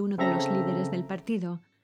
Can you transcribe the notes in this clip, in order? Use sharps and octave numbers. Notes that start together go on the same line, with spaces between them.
C#3 C4 A4 E5 A#5 A#6